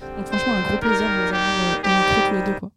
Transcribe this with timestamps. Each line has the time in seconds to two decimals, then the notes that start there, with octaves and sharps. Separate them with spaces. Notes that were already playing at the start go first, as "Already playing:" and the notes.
Already playing: G2 D3 G3 C4
0.30 C5
0.81 D#3 G3 A#3 A#4
1.31 G4
1.82 D#3 G3 C4 G4